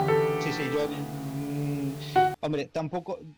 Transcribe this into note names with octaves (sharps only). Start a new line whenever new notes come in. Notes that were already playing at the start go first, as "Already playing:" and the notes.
Already playing: D2 C#3 E3 G4
A4
F#4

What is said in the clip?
Sí, sí, yo. mm, hombre, tampoco.